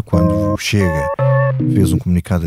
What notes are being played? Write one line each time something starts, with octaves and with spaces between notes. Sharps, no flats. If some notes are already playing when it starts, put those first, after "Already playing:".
G2 D#4 C5
C#5 A5
C3 C#5 A5
B2 D#3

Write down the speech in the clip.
quando chega fez um comunicado